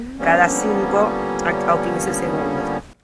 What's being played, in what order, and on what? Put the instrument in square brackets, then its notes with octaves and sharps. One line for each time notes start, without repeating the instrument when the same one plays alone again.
[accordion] D3 F3 G3 A#3 B3 C#4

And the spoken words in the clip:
cada 5 a- o 15 segundos.